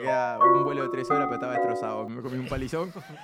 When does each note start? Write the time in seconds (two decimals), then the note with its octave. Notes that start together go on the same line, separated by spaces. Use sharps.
0.06 D#5 G#5 A#5
0.41 F4 F#4 B4 C5 D5 C#6
0.80 E6
1.10 C#4 D4 A4 F#5 D#6
1.55 D4 F#4 B4 D5 F5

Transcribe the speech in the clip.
Queda un vuelo de tres horas, pero estaba destrozado. Me comí un palizón